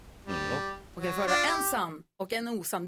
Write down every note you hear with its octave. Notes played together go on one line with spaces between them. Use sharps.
G3
F#3
D4 F4
G4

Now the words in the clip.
ja. Okej, för En sann och en osann.